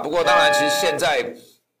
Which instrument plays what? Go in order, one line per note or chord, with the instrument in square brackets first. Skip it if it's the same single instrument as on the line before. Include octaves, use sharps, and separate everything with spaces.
[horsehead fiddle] D5 G#5